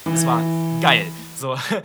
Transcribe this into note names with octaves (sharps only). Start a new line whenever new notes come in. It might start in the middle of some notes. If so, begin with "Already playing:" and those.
E3